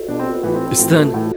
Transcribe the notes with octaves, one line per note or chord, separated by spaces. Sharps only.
B2 D4
C4
B3
A2 E3 B3
C4
C4
A2 E3 C4
B3
A3
A2 E3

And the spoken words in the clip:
Stan,